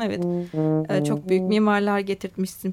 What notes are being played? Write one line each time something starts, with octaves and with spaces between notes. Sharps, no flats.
F3
D#3
D3
F#3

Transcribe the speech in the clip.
Evet. Ee, çok büyük mimarlar getirtmişsin.